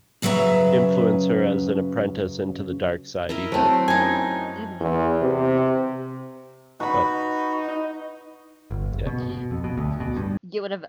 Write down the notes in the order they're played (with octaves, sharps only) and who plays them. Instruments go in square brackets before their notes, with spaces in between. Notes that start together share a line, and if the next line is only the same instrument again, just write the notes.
[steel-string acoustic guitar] F#2 C#3 F#3 B4 E5 A#5
[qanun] E4 A#4 D#5
[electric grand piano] F#3 [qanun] A3 C4 [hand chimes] C5 C#5 A5
[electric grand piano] F#2 [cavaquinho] D#4 G#5
[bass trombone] E2
C3
[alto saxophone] D#4 [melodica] F#4 [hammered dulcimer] B4 B5
[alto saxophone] D#4
[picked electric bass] G1
F#1
B2
B2
F2
B2
D2
B2
G2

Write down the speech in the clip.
influence her as an apprentice into the dark side either. Mm-hmm. But yeah. You would have.